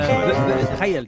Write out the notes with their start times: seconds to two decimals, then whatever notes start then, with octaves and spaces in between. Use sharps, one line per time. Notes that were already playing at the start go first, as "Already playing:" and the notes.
0.08 C4
0.22 G#3
0.30 C3
0.35 C#3
0.49 C3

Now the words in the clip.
آه تخيل